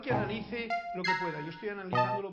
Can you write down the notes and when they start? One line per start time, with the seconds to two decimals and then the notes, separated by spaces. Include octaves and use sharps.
0.10 C2 A2 G#3
0.70 F5
1.04 A#5 E6 F#6 G#6 C7
1.93 B2 D#5 A5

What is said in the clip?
que analice lo que pueda. Yo estoy analizándolo